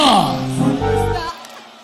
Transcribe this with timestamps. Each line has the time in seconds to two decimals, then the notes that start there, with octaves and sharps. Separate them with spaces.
0.23 C3
0.56 C3 E3 G#3 B3 C#4
0.79 G1 A4 A#4 F#5 G5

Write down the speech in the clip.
have the